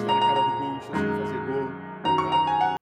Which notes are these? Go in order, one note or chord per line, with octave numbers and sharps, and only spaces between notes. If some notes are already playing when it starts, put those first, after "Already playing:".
Already playing: A#2 G#3
A#5
A#5
A#5
F#2 D#3 G#3
F#2 D#3 F#3 A#5
C#6
A#5
G#5
F#5